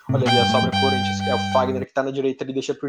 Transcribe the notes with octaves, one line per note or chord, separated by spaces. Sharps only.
A2 C3
A#2 G5
G2
A2
F2
G2 G5
G5